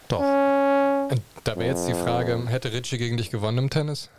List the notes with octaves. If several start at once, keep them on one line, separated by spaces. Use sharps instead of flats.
C#4
F2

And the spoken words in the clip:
Doch. Da wäre jetzt die Frage, hätte Richie gegen dich gewonnen im Tennis?